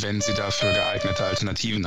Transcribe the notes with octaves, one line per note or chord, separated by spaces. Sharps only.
D5
D#5
D5